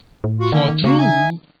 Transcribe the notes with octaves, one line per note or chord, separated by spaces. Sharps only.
A2
F4 F#4
D3 D#3 A#3 C#4
D#3
C#3 A#3 F#4
D#4 E5 G#5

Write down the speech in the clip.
For true